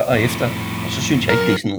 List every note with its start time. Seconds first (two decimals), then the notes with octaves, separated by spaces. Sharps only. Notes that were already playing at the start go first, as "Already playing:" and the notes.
0.14 F2 A2
1.29 F#2 A#4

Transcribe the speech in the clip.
og efter, og så synes jeg ikke, det er sådan